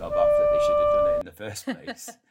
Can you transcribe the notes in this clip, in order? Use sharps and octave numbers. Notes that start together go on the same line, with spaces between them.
D5